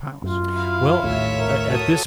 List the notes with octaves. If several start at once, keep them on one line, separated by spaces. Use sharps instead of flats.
F#2 F4
E4 F5
A#1 D#2 A2 C#5 E5
A#4
F#4 A4 D#6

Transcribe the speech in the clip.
House? Well, uh, at this